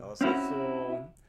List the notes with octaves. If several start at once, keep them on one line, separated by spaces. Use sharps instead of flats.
C4 C#4 E4 F#4